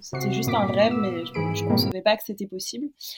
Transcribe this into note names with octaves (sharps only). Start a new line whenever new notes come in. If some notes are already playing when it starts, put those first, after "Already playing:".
C3 F#4 C7
G2 A#2 A#3 D6 B6
B3 E6
G#2 E3 G#4 B5 D7
B2 A#3 C4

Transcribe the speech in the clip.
C'était juste un rêve, mais je, je concevais pas que c'était possible.